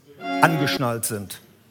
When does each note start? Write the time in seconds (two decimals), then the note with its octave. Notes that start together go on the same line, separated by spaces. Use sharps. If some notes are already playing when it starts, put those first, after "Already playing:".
0.22 F#3 C#4 F5